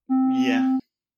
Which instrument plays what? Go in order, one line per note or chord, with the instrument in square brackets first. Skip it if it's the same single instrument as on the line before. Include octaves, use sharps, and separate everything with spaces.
[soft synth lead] C4